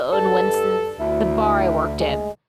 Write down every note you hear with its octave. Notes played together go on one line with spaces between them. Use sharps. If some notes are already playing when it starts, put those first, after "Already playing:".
G2 A4
D2 E4
G#3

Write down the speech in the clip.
owned Winston's the bar I worked in.